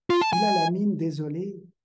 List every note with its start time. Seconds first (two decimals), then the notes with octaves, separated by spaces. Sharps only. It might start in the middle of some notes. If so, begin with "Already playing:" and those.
0.10 F4
0.21 A5
0.33 G#5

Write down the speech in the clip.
il a la mine désolée